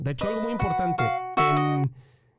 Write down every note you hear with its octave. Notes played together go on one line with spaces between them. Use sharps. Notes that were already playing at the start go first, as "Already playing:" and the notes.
B4 D#5
F#4 F#5
F#4 F5
F#4 E5
D#5